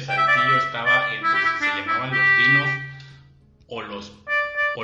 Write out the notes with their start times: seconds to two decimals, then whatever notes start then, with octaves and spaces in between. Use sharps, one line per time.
0.09 G5
0.18 E5
0.28 D5
0.37 E5
0.47 E5
0.85 D5
1.24 E4
1.34 G4
1.45 E4
1.61 D4
1.88 E4
2.12 G4
4.28 D5
4.57 D5